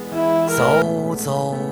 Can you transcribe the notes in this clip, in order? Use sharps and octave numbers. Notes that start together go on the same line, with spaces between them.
E4
A#4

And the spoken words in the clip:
走走